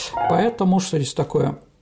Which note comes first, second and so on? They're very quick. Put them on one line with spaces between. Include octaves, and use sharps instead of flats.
A#5 F5 G#5 F#5